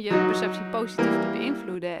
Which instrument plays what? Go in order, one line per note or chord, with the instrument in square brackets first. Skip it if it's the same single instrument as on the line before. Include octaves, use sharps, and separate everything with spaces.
[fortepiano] F#3 D#4 F#4
E3 G3 A#3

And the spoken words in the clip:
je perceptie positief te beïnvloeden.